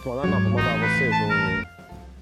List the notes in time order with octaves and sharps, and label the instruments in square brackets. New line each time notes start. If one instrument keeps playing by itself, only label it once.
[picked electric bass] G#2 F#3 [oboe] C#5
[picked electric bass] A1 [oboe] D#4
[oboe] B4
A5
A#4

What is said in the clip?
te mandar, não, para mandar a vocês um.